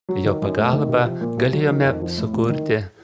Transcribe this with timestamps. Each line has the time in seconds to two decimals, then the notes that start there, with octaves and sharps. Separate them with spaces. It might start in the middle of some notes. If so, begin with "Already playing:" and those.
0.09 F#3
0.25 D#3
0.42 F#2
0.57 A3
0.73 D#3
0.89 C3
1.05 F3
1.21 A#2
1.37 C2
1.53 F#3
1.69 D#3
1.85 F2
2.01 F3
2.17 A2
2.33 A1
2.50 D#3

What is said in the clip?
jo pagalba galėjome sukurti